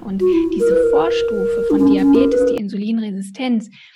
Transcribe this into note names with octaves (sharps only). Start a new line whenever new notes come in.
F#4
E4
A#4
B4
A#4
D4
C#4
C#4
A#4
B4